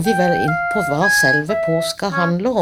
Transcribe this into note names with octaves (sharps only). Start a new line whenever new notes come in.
G5
F5
G#5
E5
C#4